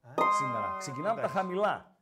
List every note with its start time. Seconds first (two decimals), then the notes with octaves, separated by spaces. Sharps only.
0.18 C6 D#6